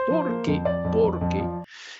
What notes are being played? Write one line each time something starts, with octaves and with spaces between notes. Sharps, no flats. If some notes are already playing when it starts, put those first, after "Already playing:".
Already playing: C5
F3
A#3
F2
F2 D5
F2
F2
F2
F3